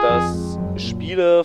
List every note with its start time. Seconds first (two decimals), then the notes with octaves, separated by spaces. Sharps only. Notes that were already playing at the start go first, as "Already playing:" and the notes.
Already playing: F4 G#4
0.09 F2
0.34 G#3
0.58 F#2
0.83 A#2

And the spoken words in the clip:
dass Spiele,